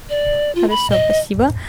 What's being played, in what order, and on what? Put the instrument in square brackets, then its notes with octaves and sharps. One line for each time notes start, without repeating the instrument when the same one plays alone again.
[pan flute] D5
F4
B5
D#5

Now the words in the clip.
Хорошо, спасибо.